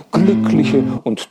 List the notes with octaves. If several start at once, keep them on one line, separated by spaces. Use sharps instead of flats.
A2
A2
C3
C3